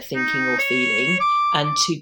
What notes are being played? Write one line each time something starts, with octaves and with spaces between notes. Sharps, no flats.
D#4
C#5
D6
D6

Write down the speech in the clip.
thinking or feeling and to